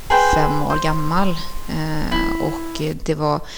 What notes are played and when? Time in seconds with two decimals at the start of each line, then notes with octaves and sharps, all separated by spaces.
0.10 G#4 B4 C5 G5
0.70 C5
2.12 E4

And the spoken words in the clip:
fem år gammal. Eh, och det var